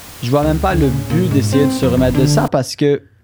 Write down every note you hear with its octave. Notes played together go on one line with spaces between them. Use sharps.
C#2
D2
C#3
A#2
G#2
C4
F2
F#1
D3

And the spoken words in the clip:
Je vois même pas le but d'essayer de se remettre de ça parce que